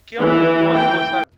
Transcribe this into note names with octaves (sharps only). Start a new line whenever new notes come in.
E3
G5